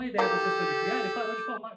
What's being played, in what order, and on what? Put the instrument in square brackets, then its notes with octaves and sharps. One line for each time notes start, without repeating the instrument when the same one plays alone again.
[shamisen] E3 A#3 [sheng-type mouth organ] G4 [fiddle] A4 [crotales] D6 G6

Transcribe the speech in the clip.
a ideia do assessor de criar, ele parou de formar,